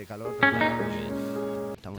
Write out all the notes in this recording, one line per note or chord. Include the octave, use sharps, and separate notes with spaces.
G#4
C#4
A#2
D#4
G#3
C#4
G#4